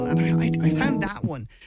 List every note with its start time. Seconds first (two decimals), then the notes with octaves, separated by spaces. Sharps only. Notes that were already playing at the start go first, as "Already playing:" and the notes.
Already playing: B3 G#4
0.10 E3
0.27 E3
0.45 B3
0.63 D#3
0.81 A3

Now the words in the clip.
And I, I, I found that one